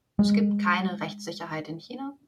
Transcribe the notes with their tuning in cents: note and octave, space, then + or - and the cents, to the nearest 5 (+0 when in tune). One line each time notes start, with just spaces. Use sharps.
G#3 -20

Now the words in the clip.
es gibt keine Rechtssicherheit in China.